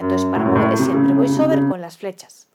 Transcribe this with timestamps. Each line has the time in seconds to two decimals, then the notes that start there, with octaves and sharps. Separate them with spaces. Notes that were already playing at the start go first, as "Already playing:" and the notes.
Already playing: F#2
0.36 A2
0.45 F#2
0.55 A2
0.79 C3
0.94 C#3
1.22 C#3
1.36 C3
1.51 C#3